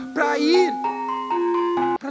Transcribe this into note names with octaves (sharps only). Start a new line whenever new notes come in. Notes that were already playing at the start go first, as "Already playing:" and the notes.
Already playing: C4
A#4
C4
G#5
G#4 A#5
C6
F4 A#5
C6
C4 G#5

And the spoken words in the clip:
para ir, para